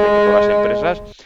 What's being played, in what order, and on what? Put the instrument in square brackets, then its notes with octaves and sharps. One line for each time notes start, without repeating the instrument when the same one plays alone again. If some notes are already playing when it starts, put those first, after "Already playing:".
Already playing: [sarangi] G#3